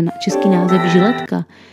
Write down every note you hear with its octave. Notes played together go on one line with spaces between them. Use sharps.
F5
C4 D4 G4 A4 C#5
E2 G5 A5 B5 E6 A#6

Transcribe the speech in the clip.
na český název žiletka